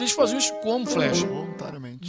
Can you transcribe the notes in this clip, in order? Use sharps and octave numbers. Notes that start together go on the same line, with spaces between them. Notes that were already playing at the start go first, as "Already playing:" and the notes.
Already playing: G#4
D#4
D4
B3
C4
G#3
F3
G3